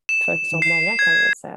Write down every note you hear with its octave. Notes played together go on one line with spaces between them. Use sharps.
E7
C7
G#6